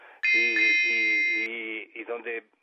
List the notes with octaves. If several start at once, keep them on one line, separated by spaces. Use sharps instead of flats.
A6 C7 D#7
A6 C7 D#7